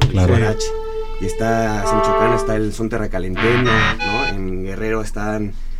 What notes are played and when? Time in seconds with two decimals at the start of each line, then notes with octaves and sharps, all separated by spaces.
0.20 A4
1.83 A3 G4
3.35 G2 B2 A3
3.64 D#2 A2 D3 G3 D#6 A#6
3.99 B4 G#5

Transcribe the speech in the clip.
El Claro. Y está hacia Michoacán está el son terracalenteno, ¿no? En Guerrero están